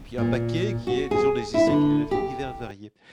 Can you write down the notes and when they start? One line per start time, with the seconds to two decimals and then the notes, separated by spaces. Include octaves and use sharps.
0.18 A#2
0.87 F#4
1.11 G#4
1.54 E4
1.67 D3
2.11 G4